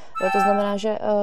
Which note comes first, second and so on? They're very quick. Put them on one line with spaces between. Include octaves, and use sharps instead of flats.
E6 A5 G5